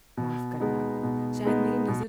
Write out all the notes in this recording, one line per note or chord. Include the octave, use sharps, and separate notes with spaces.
B2
G#3 B3 D#4
B2
G#3 B3 D#4
B2